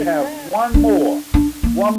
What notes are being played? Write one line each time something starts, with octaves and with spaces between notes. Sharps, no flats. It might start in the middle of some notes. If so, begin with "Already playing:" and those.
Already playing: D4
D4
D4
A#3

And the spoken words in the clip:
have one more? One